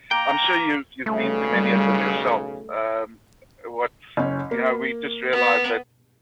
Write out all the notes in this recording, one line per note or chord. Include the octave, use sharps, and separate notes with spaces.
A#3 G5 A#5
B1 C#3 G3 A3
F#1 C#4
A#3
B3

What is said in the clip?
I'm sure you've you've been to many of them yourself. Um, what you know, we just realized that